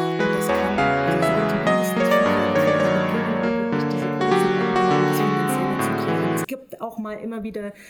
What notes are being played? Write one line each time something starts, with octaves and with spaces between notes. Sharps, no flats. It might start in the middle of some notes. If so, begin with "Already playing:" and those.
Already playing: E3 F#4
G#3 B4
E2 C#5
C#3 F5
E3
E5
G#3
F#3 D#5
A#3 C#5
D5
G2
D#3 C#5
D5
F#3 C#5
A#3
A#3
D3
D3
F#4
F#3 G4
A#3
F#4
D3
G#3
C4
A2
E3